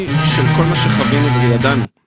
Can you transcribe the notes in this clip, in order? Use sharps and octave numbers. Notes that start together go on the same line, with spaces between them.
C#3
D#3
B2
D#3
D#3
B2
G#2
A#2
B2
A#2